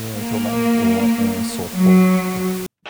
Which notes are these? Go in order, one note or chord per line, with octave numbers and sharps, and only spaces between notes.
A#3
F#3